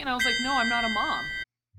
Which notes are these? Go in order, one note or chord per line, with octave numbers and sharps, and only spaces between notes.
G6 B6 C7 G7